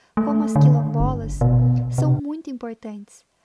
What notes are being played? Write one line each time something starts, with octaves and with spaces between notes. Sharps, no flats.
A3
D3
G1
B2
C3